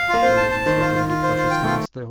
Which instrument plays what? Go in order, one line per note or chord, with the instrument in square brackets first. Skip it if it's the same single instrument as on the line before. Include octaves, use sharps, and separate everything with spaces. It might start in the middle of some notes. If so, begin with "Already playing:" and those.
Already playing: [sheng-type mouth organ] F5
[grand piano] A#3 [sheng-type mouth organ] F4
[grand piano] C4 [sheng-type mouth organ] C5
[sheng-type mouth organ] A5
A5
[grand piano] D#3 [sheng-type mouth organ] C5
[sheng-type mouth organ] F4
F4
F4
C5
F4
[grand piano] F3 [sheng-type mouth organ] G5
[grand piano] A3 [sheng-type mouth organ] F4